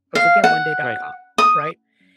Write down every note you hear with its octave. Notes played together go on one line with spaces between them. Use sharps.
F5
F#5
D#6